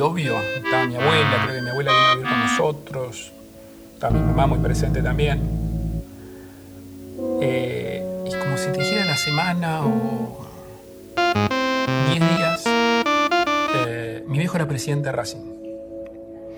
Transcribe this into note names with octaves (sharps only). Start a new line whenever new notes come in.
C5
E4 G4
G#2 A3
G6
D#5 G5 C6 C#6 D#6
A#3 B3
A1 D#3
B3 E4 C5
F#3 C#5
E4
F5
A3 A#3 A4
F4
G#2
C4
C3
E3
E5
A#3
D4
F4
D4
D#4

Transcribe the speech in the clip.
obvio? Estaba mi abuela, creo que mi abuela vino a vivir con nosotros, estaba mi mamá muy presente también. Eh, y como si te dijera la semana o 10 días, eh, mi viejo era presidente de Racing.